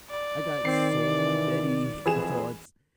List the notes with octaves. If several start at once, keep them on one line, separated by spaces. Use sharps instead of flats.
D5
D#3 C4 C7
E3
F2 E3 G#4 E7